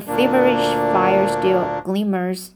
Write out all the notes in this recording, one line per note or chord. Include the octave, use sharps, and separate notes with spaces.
D2 A#2 A#3 D4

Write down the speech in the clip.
feverish fire still glimmers